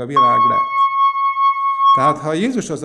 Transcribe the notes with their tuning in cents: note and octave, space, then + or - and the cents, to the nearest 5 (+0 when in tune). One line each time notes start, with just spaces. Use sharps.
C#6 -20